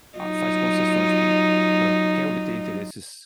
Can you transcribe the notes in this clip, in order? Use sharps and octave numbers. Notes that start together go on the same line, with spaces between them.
F#3 D#4 F4